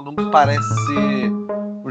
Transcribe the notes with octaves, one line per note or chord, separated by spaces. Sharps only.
G#3 D#6
A2
E6
A2
D6
D#6
G#3 D6
G#3
G#3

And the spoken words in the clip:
não parece ser um